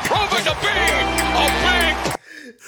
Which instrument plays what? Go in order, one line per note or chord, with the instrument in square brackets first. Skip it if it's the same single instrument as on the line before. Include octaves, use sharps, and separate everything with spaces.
[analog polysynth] B1 E4 [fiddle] G4 G5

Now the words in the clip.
proving to be a big